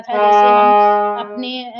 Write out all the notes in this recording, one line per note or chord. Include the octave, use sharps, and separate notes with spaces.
G#3